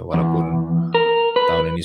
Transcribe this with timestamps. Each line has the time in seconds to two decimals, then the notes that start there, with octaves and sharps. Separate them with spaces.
0.14 E2
0.94 A#4
1.36 B4